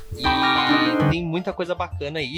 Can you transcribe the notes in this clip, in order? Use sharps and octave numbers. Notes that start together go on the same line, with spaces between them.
D#4 G4 G5 A5 B5 C#6
G#5 D6 F6 A#6
D#5 F#5 G#5 C6
D4 D#4 A4 D#5
C5
D3 G3 B3 C#4 B4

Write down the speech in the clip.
E tem muita coisa bacana aí.